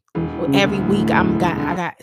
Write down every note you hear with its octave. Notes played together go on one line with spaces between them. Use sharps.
E1 E3
C#3
D2
A2
E1
D3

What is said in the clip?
every week I'm got I got